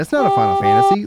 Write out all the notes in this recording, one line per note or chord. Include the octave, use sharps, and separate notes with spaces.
G4
G4